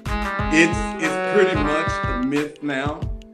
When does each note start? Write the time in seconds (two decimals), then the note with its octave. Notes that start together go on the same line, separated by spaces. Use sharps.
0.09 G#3
0.24 G3
0.40 G#3
1.02 F#3
1.55 G#3
1.64 G3